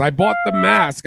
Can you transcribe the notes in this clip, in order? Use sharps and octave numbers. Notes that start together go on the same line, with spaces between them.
F5
E5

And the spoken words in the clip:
I bought the mask.